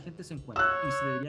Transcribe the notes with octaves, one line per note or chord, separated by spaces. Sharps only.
C#5 E6 F#6